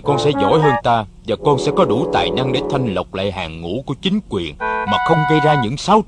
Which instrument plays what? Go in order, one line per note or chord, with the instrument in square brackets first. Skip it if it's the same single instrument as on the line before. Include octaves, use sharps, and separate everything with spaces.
[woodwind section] D2 A#2
C#4
F2 B3 D#4
D5 G#5 A#5
[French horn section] D2 E3 F#3 G#4 B4
[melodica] A3 B4 G5
F#5 B5